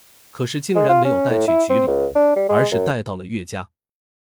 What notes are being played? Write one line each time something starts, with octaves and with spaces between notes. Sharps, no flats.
G#3
F4
C#4
A2
E4
C4
C#2
D4
G3
G#3
F#2